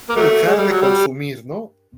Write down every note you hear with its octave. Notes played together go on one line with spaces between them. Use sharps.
A#3
F#3 A3
G#3
G3
F#3
G3